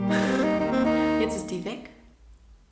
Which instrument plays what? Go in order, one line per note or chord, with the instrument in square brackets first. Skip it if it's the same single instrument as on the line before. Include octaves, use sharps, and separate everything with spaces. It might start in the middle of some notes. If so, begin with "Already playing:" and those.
Already playing: [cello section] A#2 G3 A#3 G4
[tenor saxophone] D#4
C4
C4
D#4
[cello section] D#2 D#3 A#3 [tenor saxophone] D#4
[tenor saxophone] C4
D#4